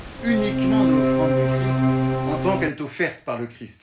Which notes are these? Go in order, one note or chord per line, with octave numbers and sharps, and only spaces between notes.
C3 C4